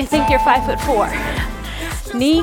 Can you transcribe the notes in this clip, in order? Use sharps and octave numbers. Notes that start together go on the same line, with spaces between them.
E2 A3 A5